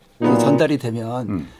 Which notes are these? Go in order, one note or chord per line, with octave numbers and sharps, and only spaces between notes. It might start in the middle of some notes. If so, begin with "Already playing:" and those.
A#2 F#3 B3 D#4